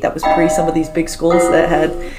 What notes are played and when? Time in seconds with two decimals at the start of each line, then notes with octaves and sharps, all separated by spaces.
0.23 D4 D#5 F5 G5 B5
1.30 F4 C5 F#5 D#6